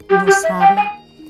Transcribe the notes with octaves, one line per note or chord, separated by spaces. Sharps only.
G4
G4
E5
G5
G#5